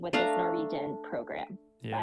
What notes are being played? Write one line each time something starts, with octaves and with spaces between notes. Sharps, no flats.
A3 D4 F5 A#5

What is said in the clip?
with this Norwegian program. Yeah. I